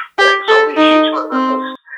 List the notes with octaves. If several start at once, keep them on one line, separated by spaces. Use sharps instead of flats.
G4
A4
D#4
C4